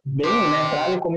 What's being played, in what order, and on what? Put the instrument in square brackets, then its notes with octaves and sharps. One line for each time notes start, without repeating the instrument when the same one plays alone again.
[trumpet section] D4 D6 [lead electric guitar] G4 C5